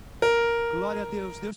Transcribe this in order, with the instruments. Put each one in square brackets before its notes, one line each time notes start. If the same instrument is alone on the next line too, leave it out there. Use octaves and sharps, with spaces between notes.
[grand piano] A#4